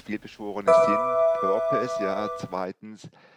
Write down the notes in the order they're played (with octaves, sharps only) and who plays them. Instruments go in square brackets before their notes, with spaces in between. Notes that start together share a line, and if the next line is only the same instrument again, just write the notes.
[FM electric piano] B4 E5 D6